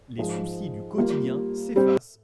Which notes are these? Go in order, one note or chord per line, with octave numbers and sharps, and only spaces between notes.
G#2 F3 G#3
G3 A#3 F4 A#4
G3 C4